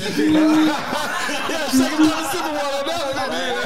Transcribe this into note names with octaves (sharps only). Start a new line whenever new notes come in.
D4
D#4
C4
D#4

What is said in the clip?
he had to shake his cup and sip him one on that.